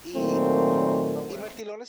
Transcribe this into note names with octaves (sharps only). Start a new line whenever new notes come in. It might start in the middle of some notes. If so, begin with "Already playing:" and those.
A#2 D#3 F#3 A3 A#3 C4